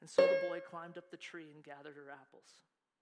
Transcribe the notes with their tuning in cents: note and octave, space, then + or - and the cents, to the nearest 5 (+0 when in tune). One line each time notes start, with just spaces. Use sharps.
C#5 -35